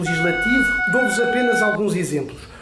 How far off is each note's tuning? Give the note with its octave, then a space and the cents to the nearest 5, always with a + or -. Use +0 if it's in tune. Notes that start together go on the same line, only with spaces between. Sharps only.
F#5 -15
F#5 +15